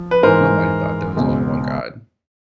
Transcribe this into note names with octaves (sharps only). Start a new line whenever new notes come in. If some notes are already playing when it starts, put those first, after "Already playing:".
Already playing: F3
B4
G#2 E3 A#4 C5
C#2 B2